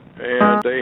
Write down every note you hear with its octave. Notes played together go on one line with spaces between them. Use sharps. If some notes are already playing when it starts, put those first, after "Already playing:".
G#3